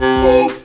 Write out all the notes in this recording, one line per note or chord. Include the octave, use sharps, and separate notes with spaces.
C3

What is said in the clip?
que